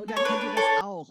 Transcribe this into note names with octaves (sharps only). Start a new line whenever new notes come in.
A4
C#5
D4 B4
D4
D4 A4 C#5